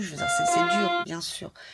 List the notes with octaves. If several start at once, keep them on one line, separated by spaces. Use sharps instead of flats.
F5
F4